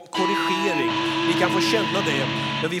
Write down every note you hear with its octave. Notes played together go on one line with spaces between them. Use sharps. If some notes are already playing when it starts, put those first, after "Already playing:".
E4 G#5 B5
C#2 A2